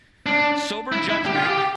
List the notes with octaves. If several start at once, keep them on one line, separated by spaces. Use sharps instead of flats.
D4
E4
E4
G4
F4
G4